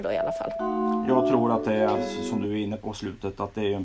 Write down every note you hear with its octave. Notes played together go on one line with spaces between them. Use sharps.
E5
A3 D#4 F#4 F5 F#5 C6
D4 F#4 E5
A4
F#4 C#5 F5
G3 B3 E4 G#4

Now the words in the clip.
då i alla fall. Jag tror att det är som du är inne på slutet att det är en